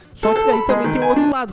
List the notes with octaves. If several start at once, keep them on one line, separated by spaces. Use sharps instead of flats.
A4
A4
B5
G#3
D#3
G#5
D4